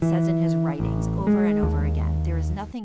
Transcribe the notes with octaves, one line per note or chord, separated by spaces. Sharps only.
E3
A1
G#3
D#2